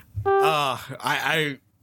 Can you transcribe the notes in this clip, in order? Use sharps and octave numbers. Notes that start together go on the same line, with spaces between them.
G4